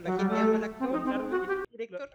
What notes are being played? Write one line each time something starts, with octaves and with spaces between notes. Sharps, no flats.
F#3
G3
A3
C4
D#4
C4
F#4
G4